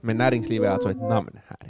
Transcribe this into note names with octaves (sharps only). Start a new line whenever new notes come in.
D4 E4
B3 C4 B4
C5 F5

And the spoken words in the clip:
men näringslivet är alltså ett namn här.